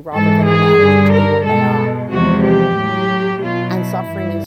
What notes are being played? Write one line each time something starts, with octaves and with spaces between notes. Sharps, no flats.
G#2 E3 G#3 A4
G#4
G2 D3 G3
A#4
B2 G#3 A4
E2 C3 F3 G#3 F#4
G4
A2 F#3
B2 F#3 F4
E4
G2 E3 G3